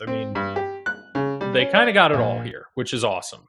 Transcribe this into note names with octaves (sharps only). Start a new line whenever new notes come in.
C4
G2
G4
F#6
C#3
G3
C#4
D5
A#1